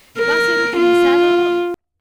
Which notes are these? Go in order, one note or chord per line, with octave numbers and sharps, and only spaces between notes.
A#4
F4